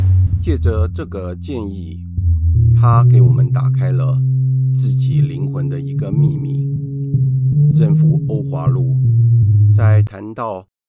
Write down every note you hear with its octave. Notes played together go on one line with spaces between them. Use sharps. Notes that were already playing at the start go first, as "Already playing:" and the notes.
Already playing: F#2
F2
E2
E2
F2
E2
A#2
B2
C#3
C3
D3
C#3
C#3
D3
C#3
C#3
C3
D3
D#3
D#3
C#3
C#3
C3
A#2
G#2
G#2